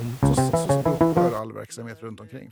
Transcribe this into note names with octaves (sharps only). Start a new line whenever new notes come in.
C#2 C#3
C3 C4
E3 E4
C#3 C#4
E3 E4
E3 E4
F3 F4